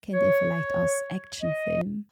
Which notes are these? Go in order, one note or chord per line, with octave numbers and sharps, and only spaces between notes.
C#5
D#5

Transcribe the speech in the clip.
Kennt ihr vielleicht aus Actionfilmen.